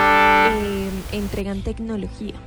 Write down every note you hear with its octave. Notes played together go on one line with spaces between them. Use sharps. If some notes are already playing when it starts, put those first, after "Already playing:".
Already playing: G3 D4 A4